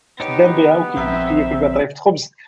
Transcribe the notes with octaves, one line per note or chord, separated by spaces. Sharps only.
B3 D#4 G4 C#5
A#1 F3 C4 E5 A#5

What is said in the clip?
خدام بها وكياكل بها طريفه خبز